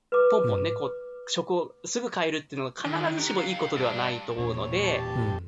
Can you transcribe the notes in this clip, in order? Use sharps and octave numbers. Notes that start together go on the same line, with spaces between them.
B4 D6
D3 D#3
G4 A#5
F5 G5
G2 D4
E1 A#2 D4 C#5
G4 A5